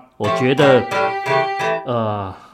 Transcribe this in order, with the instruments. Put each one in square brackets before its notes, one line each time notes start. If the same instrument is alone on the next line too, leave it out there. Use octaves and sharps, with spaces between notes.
[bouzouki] F3 A3 C#4 [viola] G4
[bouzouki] A2 E3 G3 A#3 [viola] G4
[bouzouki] A2 G3 D4 [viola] G4
[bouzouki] C#3 E3 A3 [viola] G4
[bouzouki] E3 A3